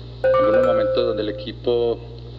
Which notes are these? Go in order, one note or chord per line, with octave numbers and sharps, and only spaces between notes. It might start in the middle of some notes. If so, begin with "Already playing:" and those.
C5
D6
E6
C5
E6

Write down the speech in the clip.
algunos momentos donde el equipo